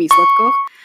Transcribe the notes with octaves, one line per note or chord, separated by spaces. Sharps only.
C#6